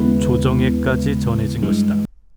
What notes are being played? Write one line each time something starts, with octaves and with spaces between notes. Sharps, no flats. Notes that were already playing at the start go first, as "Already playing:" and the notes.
Already playing: D#2 C#3 G#3 B3 E4 B4
G2 E3 G#3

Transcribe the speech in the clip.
조정에까지 전해진 것이다.